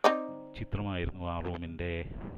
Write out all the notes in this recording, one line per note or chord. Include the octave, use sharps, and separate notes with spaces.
C4 D#4 D5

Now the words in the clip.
ചിത്രമായിരുന്നു ആ റൂമിന്റെ